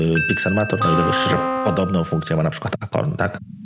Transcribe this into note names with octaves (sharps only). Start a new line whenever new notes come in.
G6 E7
C4 D#6